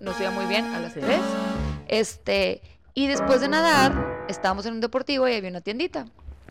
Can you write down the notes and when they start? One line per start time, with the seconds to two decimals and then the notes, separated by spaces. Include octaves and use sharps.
0.06 A#3 G#5
1.02 G3 A3 C#4
1.55 D2
3.14 E3 G3 C#4 E4 D#5
3.44 G3 C5
3.73 C2 F2 C#3 F#3 D#6 F#6
3.97 G#1 B4